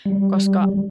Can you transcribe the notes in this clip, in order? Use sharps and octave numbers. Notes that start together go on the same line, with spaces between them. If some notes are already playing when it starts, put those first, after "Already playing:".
G3